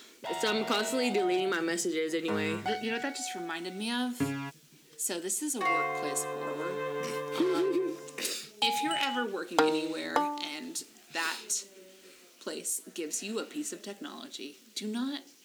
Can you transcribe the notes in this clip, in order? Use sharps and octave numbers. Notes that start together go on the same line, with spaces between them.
E5 F#5 A#5
A#4
D#4 F#5
G#2
F#5
C#3
D3 F#4 C5 F5
G#5
F#7
D#3
D4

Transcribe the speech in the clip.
So I'm constantly deleting my messages anyway. th- You know what that just reminded me of? So this is a workplace horror. Um, if you're ever working anywhere and that place gives you a piece of technology, do not